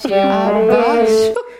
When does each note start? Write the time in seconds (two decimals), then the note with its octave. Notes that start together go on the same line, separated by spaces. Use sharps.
0.11 G3
0.46 G#3
0.56 A3
0.69 B3
0.78 A#3
0.93 A#3
1.00 A3